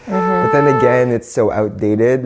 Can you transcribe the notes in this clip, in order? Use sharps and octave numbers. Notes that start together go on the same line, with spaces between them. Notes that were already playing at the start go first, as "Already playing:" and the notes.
A4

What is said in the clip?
Mm-hmm. But then again, it's so outdated.